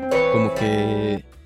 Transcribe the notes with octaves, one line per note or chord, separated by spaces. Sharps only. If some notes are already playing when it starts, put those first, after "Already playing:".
Already playing: C4
E3 B4 C#5
G3